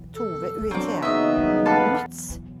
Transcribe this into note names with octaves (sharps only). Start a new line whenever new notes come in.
A4
F#3 C4 D4 A#5 C#6 D6
F#1 C#3 B3 D#4 D#5 E5
F#3 G3 A#3
A4 B4 F5 F#5 B5 D6